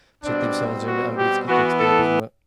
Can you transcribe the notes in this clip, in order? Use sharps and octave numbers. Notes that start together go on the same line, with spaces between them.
B2 G3 C4 D4
F#4
G4
E3 B3 F#4
A4